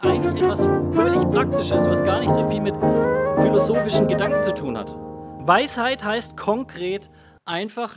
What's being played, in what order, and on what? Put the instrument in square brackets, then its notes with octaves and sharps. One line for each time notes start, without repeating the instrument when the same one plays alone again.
[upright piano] F#1 F2 D3 F3 [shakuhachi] F#4
[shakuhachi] F4
F#4
[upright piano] F#1 F2 D3 F3 [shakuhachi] G4
[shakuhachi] E4
F4
[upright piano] F#1 F2 D3 F3 [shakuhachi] F#4
[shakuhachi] G#4
C#5
[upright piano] F#1 F2 D3 F3 [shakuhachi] D5
[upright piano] D#2 D#3 G#3 C4 D#4
D#2 D#3 G#3 C4 D#4
[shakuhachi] A#4
B4
C5
C#5
[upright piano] D#2 D#3 G#3 C4 D#4 [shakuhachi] D5
[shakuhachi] C#5
D#5
[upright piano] D#2 D#3 G#3 C4 D#4 [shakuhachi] E5
[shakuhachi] D#5
D#5
D5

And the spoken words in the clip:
eigentlich etwas völlig Praktisches, was gar nicht so viel mit philosophischen Gedanken zu tun hat. Weisheit heißt konkret einfach